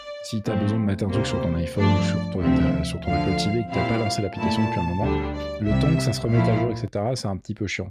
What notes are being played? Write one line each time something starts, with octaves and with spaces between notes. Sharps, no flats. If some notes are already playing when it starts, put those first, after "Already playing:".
Already playing: D5
A2 F3 A3 C4
D2 C3 G3 A#3 C5
G2 F3 A3 D4 D5
D2 C3 F3 C4 E5
D2 D3 F3 F5
A#2 G3 C4 E4 F5
A#2 A3 E4 A5
D2 D3 G3 D4
D5
C2 C3 G3 E5
A#2 F3 A3 E4 F5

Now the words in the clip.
si tu as besoin de mettre un truc sur ton iPhone ou sur ton, sur ton Apple TV et que tu pas lancé l'application depuis un moment, le temps que ça se remette à jour, etc., c'est un petit peu chiant.